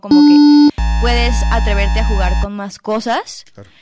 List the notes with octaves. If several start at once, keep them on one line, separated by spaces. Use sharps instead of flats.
D4
A1